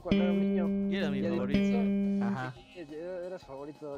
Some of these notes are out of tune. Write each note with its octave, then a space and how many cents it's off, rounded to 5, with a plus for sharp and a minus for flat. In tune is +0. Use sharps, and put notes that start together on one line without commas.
G3 +15
G3 +25